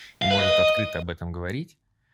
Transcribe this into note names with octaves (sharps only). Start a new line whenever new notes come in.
F5
B4
D#5